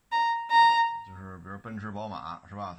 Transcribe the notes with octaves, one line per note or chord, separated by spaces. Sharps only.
A#5
A#5